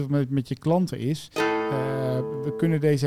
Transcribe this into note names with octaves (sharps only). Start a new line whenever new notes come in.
A2 A4 D#5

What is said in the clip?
of met, met je klanten is. Uh, we kunnen deze